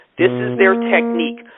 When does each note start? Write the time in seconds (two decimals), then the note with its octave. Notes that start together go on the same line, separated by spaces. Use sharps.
0.19 B2
0.57 A#3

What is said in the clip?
this is their technique.